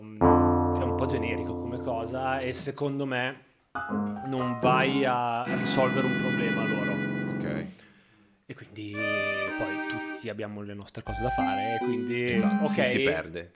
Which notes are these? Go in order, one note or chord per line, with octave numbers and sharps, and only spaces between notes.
F2 D3
F5 G#5 D#6 E6 F#6
G#2 G#3 A#3
G5
D#5 F#5 C6 D#6 E6
D#3 F#3 G3 A3 G4
D3 G#3 C#4
C#2 F#2 B4
D5 D#5
D#4 G4
A1 G5
C4 F5 C7
B3 F#4 B4
G3 G#3 A#3 C4 G5